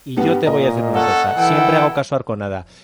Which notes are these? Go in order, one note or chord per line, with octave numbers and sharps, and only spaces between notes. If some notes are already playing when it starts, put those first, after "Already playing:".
G2 B3 G4
A#2 A#4 D#5
C#4 A4 F#5
E3 E4 A4 G5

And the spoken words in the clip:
Y yo te voy a decir una cosa, siempre hago caso a Arconada,